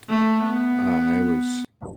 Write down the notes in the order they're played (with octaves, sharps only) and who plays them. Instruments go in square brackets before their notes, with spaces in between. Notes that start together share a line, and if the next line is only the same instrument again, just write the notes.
[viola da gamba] A3
B3